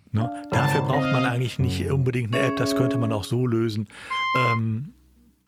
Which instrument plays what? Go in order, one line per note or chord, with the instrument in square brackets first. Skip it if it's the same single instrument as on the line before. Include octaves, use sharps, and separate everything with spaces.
[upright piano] D4 F5
[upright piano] G#1 B5 C7 [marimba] C#3 [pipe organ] G3 A5
[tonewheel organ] C4 [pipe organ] D#5 F5 [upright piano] A#6
[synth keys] F#2 C#3
[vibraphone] C#4 G#4 C#5 E5
[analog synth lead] C6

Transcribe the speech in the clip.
Ne? Dafür braucht man eigentlich nicht unbedingt eine App, das könnte man auch so lösen. Ähm,